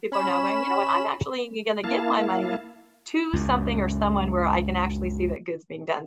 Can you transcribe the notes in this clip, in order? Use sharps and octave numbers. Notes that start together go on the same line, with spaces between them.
C#4 B5 E7
A#3 E4 F5 A5
C#2 F#2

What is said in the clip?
people are now going, you know what, I'm actually going to give my money to something or someone where I can actually see that good's being done.